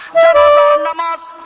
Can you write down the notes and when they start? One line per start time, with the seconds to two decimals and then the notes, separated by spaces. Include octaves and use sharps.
0.15 E5
0.34 D5